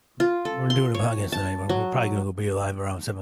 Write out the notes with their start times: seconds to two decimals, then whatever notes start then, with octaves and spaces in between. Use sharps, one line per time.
0.20 F4
0.45 A4
0.70 C6
0.94 C#5
1.32 A5
1.69 F#3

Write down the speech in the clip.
We're, we're doing a podcast tonight, but we're probably going to be live around seven